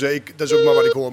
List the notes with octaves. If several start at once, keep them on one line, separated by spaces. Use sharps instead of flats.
A#4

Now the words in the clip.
Hè. Ik, dat is ook maar wat ik hoor.